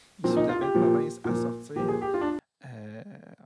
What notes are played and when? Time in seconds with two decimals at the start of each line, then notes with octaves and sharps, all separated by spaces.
0.24 A#2 F3 C4
0.37 D#4
0.49 F4
0.62 G4
0.75 A#2 F3
1.25 A#2 F3
1.76 A#2 G4
1.79 F3
1.88 G#4
2.02 G4
2.14 F4
2.21 D4